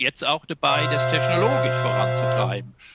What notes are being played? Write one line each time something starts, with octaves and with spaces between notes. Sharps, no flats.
B2 C5 E5 F5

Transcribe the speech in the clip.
jetzt auch dabei, das technologisch voranzutreiben.